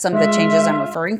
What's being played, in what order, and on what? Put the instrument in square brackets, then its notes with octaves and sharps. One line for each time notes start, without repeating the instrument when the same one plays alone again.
[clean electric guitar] G#3 [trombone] F4 [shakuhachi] E5